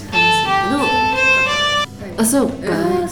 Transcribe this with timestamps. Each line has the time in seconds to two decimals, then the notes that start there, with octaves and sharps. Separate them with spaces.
0.12 A4
0.46 G4
0.80 A4
1.14 C5
1.48 D5